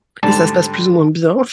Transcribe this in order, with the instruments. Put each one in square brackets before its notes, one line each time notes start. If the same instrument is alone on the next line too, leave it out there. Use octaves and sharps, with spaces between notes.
[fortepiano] G#2 D3 G3 [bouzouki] A5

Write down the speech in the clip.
Et ça se passe plus ou moins bien